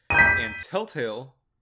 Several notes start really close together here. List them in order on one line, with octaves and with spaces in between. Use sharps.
D#7 G6 B6